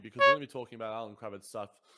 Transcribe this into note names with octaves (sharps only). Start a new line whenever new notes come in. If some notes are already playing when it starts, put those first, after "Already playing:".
C#5